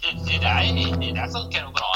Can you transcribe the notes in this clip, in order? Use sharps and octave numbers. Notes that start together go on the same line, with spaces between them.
F2 B2 E3